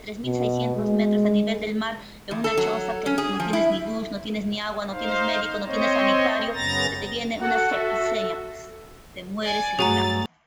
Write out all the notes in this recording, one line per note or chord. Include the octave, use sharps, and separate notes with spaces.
B2
G#3
E2
A4
F#3
C#4
G#4
F3
E4
D#4 C5 F5
C4 C5 C#5 D#5
F#2 C#3 B3 A#5 A6 A#6
F#4 A4 F#5
E5
D5 G#5
G2 F#3 A3 G#4 G#5 A#5 A6